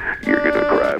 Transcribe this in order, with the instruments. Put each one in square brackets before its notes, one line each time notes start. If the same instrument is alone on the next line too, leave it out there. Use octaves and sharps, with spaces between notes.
[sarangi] D4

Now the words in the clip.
you're going to cry